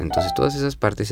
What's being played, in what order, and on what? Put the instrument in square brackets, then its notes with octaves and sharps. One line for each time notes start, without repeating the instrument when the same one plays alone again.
[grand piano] F#5
E5
G5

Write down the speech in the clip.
Entonces todas esas partes